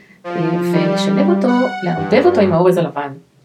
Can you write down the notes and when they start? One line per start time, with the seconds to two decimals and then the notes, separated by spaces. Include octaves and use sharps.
0.24 F3
0.72 G3
1.47 F#5
1.97 G2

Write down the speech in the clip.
אה, ולשלב אותו, לערבב אותו עם האורז הלבן.